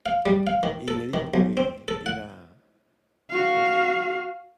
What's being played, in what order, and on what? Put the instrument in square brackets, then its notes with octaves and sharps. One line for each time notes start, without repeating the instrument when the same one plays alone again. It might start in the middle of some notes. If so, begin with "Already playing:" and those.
[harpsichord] F5
G3
F5
D#3
A4
D#3
B1
C4
A4
F#5
[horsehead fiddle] F#4 F5